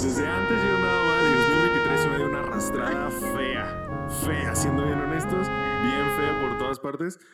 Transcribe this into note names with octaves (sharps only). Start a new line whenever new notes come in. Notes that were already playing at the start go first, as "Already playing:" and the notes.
Already playing: F#1 F2 C3 F#3
F#1 A#4
F2 C3 F#3
F2
D#3 A#3 F4 G#4
F2
D#3 A#3 F4 G#4
A#2 C5
G#3 C4 D#4 C#5
A#2 C5
G#3 C4 D#4 C#5
F1 D#5
D#2 C#3 C#5
F1
D#2 C#3
C#3 F#4
G#3 C4 G#4
C#3
G#3 C4
G#1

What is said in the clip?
Desde antes yo andaba mal y 2023 sí me dio una arrastrada fea. Fea, siendo bien honestos, bien fea por todas partes.